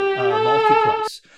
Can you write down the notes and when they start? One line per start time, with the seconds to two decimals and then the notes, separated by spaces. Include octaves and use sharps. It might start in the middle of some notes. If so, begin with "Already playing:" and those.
Already playing: G4
0.33 A4